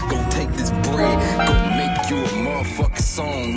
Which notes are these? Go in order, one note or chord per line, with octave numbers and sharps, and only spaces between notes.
C2 F#4
F3 A#3
D#4 G#4 D5
F5 G5 E6
F#5
B4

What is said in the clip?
Go take this bread. Go make you a motherfucking song.